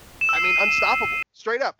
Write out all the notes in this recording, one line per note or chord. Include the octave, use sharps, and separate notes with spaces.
E7
E6
C7
D#7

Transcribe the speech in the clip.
I mean, unstoppable, straight up.